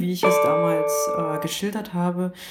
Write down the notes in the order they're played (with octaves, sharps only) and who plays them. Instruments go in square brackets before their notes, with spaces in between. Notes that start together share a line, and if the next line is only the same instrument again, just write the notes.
[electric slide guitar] A4 D5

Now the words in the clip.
wie ich es damals äh, geschildert habe.